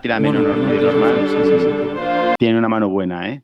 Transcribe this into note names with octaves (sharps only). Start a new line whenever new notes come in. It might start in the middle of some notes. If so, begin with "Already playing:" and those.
D3 G3 D4 A4
F3 A#3 D4 F4 C5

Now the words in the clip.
tira menos medio normal, mm, tiene una mano buena, ¿eh?